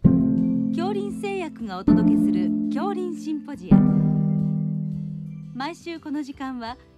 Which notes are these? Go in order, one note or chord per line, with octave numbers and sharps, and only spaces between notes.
C3 F3 A3 C4
F3 A3 D4
D#3 G3 B3